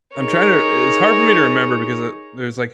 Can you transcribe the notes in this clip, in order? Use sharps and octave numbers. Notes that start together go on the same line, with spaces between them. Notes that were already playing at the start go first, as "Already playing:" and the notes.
D#4 G#4 A#4 C#5